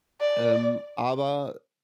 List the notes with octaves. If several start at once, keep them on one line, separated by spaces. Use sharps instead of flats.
D5